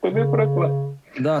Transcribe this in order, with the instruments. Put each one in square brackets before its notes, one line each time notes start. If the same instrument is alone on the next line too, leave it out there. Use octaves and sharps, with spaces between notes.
[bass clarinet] C#3